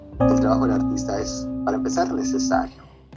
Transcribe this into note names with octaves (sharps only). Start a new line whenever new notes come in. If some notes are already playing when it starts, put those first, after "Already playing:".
A#1 A#2 C4 D5 G#5 D#6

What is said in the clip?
el trabajo del artista es, para empezar, necesario,